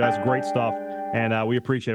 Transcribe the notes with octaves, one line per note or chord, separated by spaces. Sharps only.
G3 G#3 D4 G5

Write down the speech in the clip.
That's great stuff, and uh, we appreciate it.